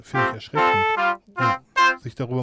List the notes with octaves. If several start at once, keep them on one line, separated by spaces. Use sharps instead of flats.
A3 C4 F4 G4
G3 C4 F4 A4
G3 F4
C4 F4
C4 F4 C5